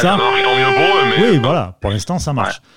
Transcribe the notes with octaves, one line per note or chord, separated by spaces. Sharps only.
G4